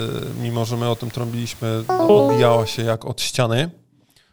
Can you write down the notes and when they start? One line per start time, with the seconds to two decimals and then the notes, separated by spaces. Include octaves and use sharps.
1.89 F#4
1.99 E4
2.09 G#3
2.19 C#4
2.29 A4